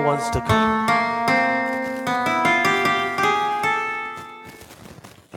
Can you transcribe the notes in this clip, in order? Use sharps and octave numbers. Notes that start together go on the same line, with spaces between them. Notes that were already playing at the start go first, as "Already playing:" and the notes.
Already playing: A#3
A3
A#3
C4
B3
E4
F4
G4
G4
G4
G#4
A4